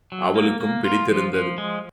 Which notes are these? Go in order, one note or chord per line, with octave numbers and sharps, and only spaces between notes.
F#3
A#3
A#3
F4
F3
F3
G#3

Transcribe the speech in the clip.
அவளுக்கும் பிடித்திருந்தது.